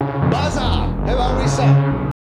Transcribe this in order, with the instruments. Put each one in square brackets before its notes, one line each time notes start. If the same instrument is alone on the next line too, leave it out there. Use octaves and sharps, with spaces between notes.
[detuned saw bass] C#3
F2
E1
G1
C#3
B1